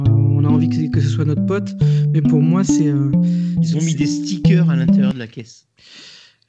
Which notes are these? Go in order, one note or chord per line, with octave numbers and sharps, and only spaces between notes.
A2
B3
A2
G3
D3
B3
D4
F3
E3
D4
E3
G3